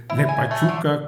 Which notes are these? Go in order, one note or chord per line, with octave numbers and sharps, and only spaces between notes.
E4
G#5
A3
D3